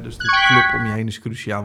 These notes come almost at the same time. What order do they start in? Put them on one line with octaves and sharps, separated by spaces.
F#6 G#6 C#6 G5 B6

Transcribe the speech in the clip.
Dus de club om je heen is cruciaal.